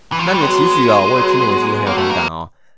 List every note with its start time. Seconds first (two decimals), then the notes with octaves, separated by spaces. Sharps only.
0.12 E3
0.19 F3
0.27 F#3
0.34 G3
0.40 B2 F#3 G#3 B3
1.13 B2 F#3 B3
1.86 D#3 F#3 A#3 B3
1.98 A3
2.10 A#3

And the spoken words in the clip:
那你的期许哦，我也听了也是很有同感哦。